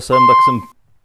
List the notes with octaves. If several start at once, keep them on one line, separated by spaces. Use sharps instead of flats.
C6